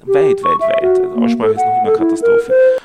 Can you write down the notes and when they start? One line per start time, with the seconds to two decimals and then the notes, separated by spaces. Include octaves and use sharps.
0.08 G4
0.43 C#6
0.61 E5
0.82 F#4
1.15 A#3
1.42 A4
1.57 F#5
1.86 A4
2.00 E4
2.22 A#4
2.49 C5